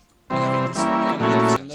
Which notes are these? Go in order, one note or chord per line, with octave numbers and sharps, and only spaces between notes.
C3 E3 G3 C4
E3 G3 A#3 C#4 E4
A#2 F#3 A3 C#4 E4